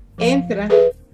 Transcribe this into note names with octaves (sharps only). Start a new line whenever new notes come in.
F3 F5
G#4 A4 B4 E5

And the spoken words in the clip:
entra